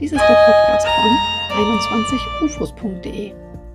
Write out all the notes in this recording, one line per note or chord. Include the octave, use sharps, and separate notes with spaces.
D#5 G#5
A#5
D5